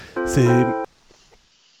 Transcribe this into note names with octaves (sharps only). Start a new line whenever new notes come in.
C4 F4 A4 C5
E4 A4 C5 G5